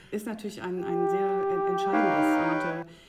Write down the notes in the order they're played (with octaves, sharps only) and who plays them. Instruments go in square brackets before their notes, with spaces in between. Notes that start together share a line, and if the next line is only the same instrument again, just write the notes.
[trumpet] G4
[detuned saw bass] D#4 [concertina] B4 C#5 G5 [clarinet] F5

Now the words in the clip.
ist natürlich ein, ein sehr entscheidendes. Und äh,